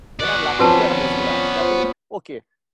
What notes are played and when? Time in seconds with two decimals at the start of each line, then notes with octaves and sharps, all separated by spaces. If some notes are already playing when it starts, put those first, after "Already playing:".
0.20 B3 F#4 D5 F#5
0.59 F3 C4 C#4 F4 F#4 B4 A5 B5
1.57 F4 C5